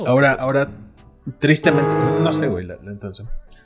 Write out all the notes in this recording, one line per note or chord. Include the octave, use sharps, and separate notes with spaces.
G#2 D#3 E3 G#4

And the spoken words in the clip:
Ahora, ahora, tristemente, no, no sé, güey, la, la intención.